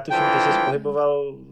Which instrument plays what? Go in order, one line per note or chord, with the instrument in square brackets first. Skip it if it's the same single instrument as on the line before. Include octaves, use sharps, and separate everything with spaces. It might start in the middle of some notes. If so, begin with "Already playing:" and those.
[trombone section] D3 E3 F3 [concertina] G5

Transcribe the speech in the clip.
tuším, ty se pohyboval